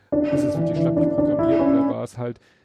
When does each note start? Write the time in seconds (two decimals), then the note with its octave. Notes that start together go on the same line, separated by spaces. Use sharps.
0.12 D4
0.33 D4
0.55 E3
0.76 E3
0.97 D4
1.18 D4
1.39 E4
1.59 C#4